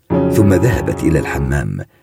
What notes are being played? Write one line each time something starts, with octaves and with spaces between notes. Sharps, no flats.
F2 C#3 F#3 C#4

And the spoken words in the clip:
ثم ذهبت إلى الحمام